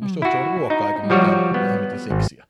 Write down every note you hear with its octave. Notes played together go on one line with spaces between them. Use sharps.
E4 F#4
D#4
F3 G3 F#4 C#5
B3
G#1